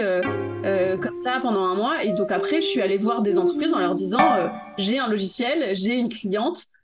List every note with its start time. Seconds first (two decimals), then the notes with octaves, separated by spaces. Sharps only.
0.23 G#2 C#4 F4 G4
2.06 D#5
2.34 G4
3.27 F4
3.54 D4
4.19 D5 F#5 G5 C#6 D6 A6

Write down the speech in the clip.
Euh, euh, comme ça pendant un mois. Et donc après, je suis allée voir des entreprises en leur disant euh, j'ai un logiciel, j'ai une cliente,